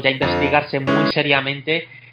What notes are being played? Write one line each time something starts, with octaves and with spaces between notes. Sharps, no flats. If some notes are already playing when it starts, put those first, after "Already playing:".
F2 D3 F3
E3 G#3 C#4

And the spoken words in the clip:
ya a investigarse muy seriamente